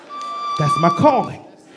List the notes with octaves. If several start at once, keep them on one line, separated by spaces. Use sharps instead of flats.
D6